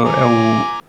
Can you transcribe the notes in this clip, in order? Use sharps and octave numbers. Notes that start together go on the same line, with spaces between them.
G#5 A#5 D6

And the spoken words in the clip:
é o,